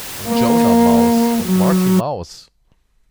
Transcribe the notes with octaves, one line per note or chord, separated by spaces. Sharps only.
A#3
F#3